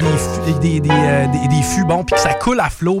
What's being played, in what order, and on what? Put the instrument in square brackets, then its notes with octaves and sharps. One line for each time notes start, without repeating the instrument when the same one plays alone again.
[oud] F2 D#4 A#4 [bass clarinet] F#4
[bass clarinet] B3 [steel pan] B4 G#5 B5
[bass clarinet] G2 [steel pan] A#4 D5 [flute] G5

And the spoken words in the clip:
Ouais. des, fûts- des, des, euh, des, des fûts bons, puis que ça coule à flot,